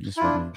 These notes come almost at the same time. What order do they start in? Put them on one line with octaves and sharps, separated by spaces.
E4 F4 D4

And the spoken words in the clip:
Just regular yoga.